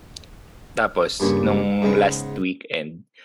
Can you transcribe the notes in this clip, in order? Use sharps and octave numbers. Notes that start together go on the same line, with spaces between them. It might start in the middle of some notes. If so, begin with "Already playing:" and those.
G2 A#2 C#3
G#2 C#3 B3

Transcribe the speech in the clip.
Tapos, nung last weekend,